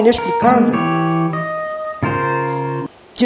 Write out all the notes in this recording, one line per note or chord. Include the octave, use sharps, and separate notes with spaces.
A#4
G#3 A#3 B3
E3 G4 C#5
D#5
C#3 F4 A#4 C5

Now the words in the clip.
inexplicada, que